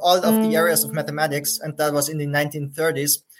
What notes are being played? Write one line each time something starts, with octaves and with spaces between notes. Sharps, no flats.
A3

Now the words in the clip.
all of the areas of mathematics and that was in the 1930s